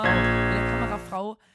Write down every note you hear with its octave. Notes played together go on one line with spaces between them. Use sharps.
A#1 G#6